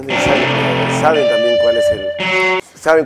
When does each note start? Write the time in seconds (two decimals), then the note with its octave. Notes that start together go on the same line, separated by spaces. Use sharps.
0.10 F#3 C4 D4
0.34 C3 A3
1.15 D5
2.20 F#3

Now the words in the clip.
es necesario, pero saben también cuál es el... Saben